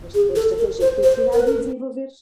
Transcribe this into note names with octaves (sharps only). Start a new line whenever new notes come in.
G#4
A4
A#4
C5
C5
A#4
B4
A#4